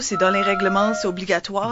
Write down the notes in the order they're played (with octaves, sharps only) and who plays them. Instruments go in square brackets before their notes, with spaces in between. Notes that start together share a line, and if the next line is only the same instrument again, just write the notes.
[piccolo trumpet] F5 [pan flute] E6
[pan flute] D#5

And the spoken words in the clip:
C'est dans les règlements, c'est obligatoire.